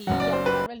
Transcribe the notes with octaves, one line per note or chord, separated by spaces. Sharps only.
F#1 F#2 F#3 F#5
D5
C5
B4